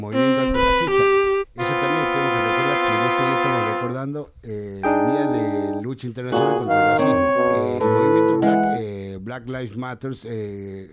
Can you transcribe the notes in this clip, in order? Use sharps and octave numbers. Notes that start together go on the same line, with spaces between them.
C4
B4
G4
B3 C4 F4
D4 D#4 G#4 G5
A#2 B3 F#4 G#4
D#3 F5
C4 C#5
B2
A2 A4 B4
E3 G#3 F#5